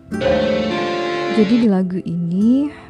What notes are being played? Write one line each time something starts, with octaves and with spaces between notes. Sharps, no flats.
D#2 G#2 F3 A3 C5 C#5 F5
C#4 D4 F4 A4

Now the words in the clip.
Jadi di lagu ini